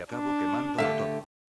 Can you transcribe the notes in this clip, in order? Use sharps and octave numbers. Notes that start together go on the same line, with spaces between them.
D4
D3 A3 G4 E5 F5